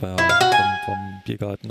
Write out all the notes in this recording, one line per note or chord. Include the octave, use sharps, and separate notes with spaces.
E4
F5
F#4
G#5